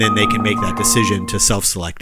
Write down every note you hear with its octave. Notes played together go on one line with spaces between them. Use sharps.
A#3 D#6
D#6
A#2
D#6
A#3
C6
A#3 C6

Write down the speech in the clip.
then they can make that decision to self-select